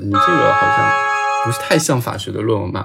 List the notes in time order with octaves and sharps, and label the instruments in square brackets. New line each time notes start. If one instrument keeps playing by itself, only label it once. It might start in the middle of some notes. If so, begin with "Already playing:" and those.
[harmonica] G#4 G#5 [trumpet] C#5 [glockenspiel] D#6 E6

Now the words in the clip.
你这个好像不是太像法学的论文吧？